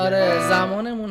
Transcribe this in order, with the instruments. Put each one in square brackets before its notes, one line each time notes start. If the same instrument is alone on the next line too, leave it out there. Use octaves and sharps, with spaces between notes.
[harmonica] B3 E4 D5